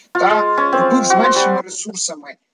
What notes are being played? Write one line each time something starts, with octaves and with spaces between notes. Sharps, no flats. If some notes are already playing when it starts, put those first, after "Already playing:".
F4
G#3
C#4
C4
F#4
C6
G3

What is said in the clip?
та робив з меншими ресурсами